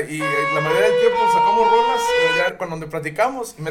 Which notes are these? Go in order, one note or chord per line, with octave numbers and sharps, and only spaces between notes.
C#5
B4
A#4
A#4
B4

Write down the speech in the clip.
Y eh, la mayoría del tiempo sacamos rolas eh, ya cuando donde platicamos y me